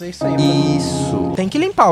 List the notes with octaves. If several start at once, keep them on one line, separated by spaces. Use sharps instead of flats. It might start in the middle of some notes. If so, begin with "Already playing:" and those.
C#3 D#4
F3
F2
F1
C#3
F3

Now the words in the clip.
É isso aí. Isso. Tem que limpar.